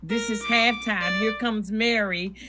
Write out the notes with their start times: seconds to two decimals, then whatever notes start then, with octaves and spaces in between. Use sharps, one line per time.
0.10 A#4
0.43 D6
1.01 D5